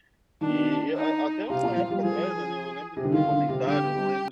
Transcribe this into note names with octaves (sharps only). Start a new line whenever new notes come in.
D#3 D4
D#4
C3 F4
A#2
F3
G3
F3 G#4
C3
D3
D#3 F4
D3
C3
D3 G4
G3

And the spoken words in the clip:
E, e a, até uma época atrás, né, eu lembro de um comentário, não lembro